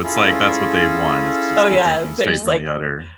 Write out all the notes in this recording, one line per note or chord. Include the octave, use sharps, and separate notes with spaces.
C#4 E4 F4 G#4 A4